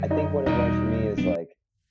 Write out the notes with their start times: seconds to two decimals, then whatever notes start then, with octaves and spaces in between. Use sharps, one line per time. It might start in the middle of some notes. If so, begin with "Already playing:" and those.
Already playing: F#2 D3 F#3
0.10 D#4 D#5
0.46 E2 B2 G3 D#4 D#5
1.18 F#3 B3 D4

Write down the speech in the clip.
I think what it was for me is like